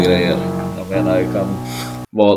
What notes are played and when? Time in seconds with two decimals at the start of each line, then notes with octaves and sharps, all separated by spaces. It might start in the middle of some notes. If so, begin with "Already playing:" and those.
Already playing: F#1 F#2 F3
0.93 B1 B2